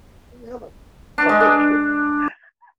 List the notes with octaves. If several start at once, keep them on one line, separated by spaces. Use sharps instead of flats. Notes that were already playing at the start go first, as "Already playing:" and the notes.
D4
G#3
D4